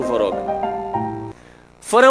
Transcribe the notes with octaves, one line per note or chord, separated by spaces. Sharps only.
C4 C5 D#5
C5 D#5
G3 D5 F5
D#5 G5
G3 F5 A5
A2 G5 A#5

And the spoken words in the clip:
vă rog. Fără